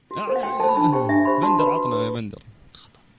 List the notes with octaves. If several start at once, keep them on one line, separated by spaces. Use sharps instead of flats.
F#4
A4 C5
F#5
F#4 G5
A4 C5 A5
B5
D4 A5
G4 C5 G5
D4 E5
G4 C5 B5
F#4 A5
B4 B5
F#4
B4